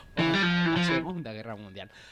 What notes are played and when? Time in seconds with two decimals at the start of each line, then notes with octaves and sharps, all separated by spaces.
0.19 E3
0.34 G3
0.43 F3
0.65 E3
0.76 F3
0.88 E3